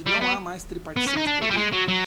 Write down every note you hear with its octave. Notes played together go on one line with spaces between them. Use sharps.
G3
B3
B3
C#4
D#4
D4
A3
G3
G#3
F#3
F#3